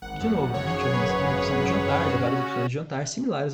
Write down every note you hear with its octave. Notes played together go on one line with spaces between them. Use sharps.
G#1 F#5
F#2
G#1
C#3 C#5
G#4
G#1
C#5
F#2 B4
G#1
C#3
G#1
F#2
G#1
C#3
C#4 F#4
C#3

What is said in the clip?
de novo, a gente arruma uma opção de jantar, dá várias opções de jantar similares